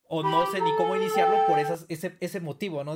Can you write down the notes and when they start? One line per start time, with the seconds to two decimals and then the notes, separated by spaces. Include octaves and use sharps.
0.24 G4 B5
0.60 A4 A#5
0.78 G#5
1.15 G5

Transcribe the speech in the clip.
O no sé ni cómo iniciarlo por esas, ese, ese motivo, ¿no?